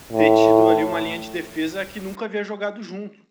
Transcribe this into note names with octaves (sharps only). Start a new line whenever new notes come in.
A2